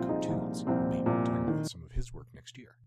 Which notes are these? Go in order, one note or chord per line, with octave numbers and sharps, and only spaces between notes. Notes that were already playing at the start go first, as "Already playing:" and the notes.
Already playing: C2 A#2 F3 C4 F4
D#4 G#4
C2 A#2 F3
C2 A#2 F3 C4
C2 A#2 F3
D#3